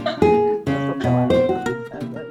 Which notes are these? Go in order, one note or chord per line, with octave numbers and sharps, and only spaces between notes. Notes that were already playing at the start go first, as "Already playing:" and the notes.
G#4
C#3
B2
C5
F#4